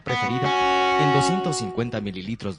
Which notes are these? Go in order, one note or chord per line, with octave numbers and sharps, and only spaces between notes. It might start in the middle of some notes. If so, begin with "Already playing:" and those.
B3
F#4
C#4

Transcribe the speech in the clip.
preferida en 250 mililitros